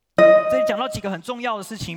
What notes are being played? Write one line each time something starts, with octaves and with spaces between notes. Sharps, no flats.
D#5